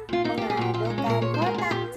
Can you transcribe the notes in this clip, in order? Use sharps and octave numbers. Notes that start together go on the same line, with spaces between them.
A#2 F4
A#2 D#4
G4
A#3
G#4
A#2 G4
A#2 F4
D#4
G#3
C#4
A#2 A#4
A#2 C#5
C5
G#3 G#4
A#4
A#2 G#4
A#2 G4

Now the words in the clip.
mengadukan kotak